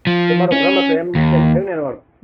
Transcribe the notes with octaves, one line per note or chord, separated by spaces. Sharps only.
F3
C#4
D#2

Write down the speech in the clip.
કે મારો ભ્રમ હતો એમ તેમ થયું ને એનો અર્થ?